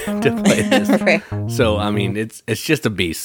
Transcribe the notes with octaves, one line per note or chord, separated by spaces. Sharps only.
G#3
A#3
G#3
G#3
G#2
A#2
F2
F#2
G#2
A#2